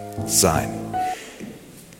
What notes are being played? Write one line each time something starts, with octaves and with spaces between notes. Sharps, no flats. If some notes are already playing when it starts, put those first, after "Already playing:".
Already playing: G#2 F5
A1
A1
F#5